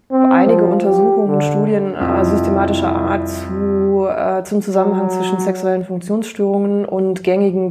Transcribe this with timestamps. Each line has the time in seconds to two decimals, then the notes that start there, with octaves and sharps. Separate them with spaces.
0.11 C4
0.45 F3
0.84 G4
1.28 D3
2.00 C2 F2 G3 E4
4.73 F#3